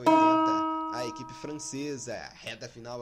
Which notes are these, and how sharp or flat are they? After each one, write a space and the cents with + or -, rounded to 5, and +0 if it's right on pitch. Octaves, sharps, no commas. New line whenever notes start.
D#4 +40